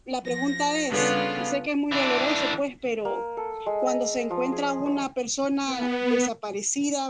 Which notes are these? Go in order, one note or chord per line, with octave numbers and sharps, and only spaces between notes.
F3 A#6
C#3 G3 B3 D4 F4 A4
E3 D4
A#3
A4
G#3
A#5
F3
G#4
C#5
B3